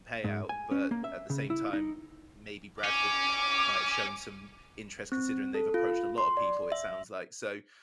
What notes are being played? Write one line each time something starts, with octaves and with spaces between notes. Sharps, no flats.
G#2
G#5
C#4
A#3
E5
C#3
E4
D#4
C#4 D6
C4
A4
F4
C6
D5
E5